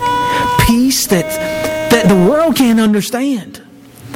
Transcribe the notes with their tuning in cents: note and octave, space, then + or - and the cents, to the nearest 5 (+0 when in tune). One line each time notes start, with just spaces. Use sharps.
B4 -10
D#4 +10